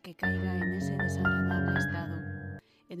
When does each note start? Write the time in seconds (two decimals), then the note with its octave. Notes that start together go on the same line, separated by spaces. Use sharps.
0.23 F#2 A6
0.42 F#3
0.61 F#2 A#6
0.81 C#3
0.99 F#2 A6
1.19 F#3
1.25 F6
1.38 F#2
1.51 G6
1.57 C#3
1.68 G6
1.76 G2 G#6